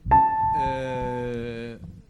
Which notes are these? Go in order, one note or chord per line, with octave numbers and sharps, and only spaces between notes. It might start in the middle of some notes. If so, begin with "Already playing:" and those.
A5